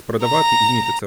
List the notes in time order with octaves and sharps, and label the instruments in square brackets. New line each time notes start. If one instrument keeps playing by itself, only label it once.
[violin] A#5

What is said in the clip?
продавати і вміти це